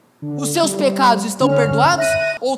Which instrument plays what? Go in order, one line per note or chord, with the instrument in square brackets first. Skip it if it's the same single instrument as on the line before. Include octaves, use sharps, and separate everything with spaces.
[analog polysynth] D3
G3
D3 C#4 F6
[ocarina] E5 [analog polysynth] F#6 A#6 D#7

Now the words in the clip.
Os seus pecados estão perdoados? Ou